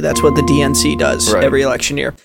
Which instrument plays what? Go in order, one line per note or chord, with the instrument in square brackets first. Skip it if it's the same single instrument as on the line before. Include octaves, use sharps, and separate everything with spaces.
[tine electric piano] E2 A#3 F4 C6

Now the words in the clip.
That's what the DNC does Right. every election year.